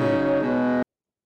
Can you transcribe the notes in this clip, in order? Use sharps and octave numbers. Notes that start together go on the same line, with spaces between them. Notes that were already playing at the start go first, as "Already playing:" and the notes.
Already playing: C#3 F#3 D#4
B2 G#3 B3